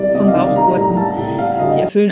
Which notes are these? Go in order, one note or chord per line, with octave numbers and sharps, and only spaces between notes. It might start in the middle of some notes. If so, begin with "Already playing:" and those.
Already playing: C2 G3 D5
C3 D#5
F5
D#3
G3 A#5
A2 A#5
G3 A5
A2
G3 F5
D2 D#5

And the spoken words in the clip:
von Bauchgurten. Die erfüllen